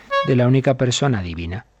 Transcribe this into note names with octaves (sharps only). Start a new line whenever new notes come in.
C#5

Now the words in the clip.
de la única persona divina.